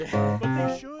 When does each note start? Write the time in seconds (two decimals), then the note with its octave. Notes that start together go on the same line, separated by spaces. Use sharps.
0.13 G#2 C#3
0.43 C3
0.58 F3 C4